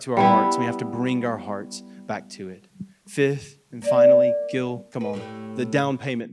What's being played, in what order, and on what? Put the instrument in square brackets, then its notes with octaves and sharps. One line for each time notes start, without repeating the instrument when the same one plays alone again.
[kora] G3 B3 E4
[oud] A#3 D5
B4
A2 A3 G4